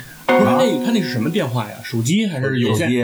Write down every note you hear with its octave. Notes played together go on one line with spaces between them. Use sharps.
B3 F#4 C5 F#5 A#5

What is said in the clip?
不是他那他那是什么电话呀？手机还是有线？